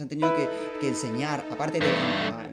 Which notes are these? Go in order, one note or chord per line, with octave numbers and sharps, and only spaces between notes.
D#4 E4 A4 B4
G2 E3 A3 B4